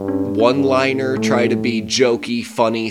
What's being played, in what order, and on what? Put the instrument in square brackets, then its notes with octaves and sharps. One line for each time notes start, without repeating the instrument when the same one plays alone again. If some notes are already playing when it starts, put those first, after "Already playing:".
Already playing: [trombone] G2
[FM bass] C#4
D4
C#4
[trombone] G2
A2
[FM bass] A3
D4
C#4
B3
A3